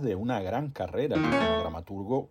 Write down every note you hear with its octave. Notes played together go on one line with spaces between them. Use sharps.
D#3
A#2
C#4
A3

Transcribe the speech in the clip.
de una gran carrera que como dramaturgo